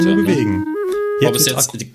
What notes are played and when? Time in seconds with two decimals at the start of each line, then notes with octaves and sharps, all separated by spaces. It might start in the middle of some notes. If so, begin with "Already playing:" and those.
Already playing: E4
0.27 D4
0.37 D#4
0.65 D#4
0.75 G#4
0.85 F#4
0.94 G#4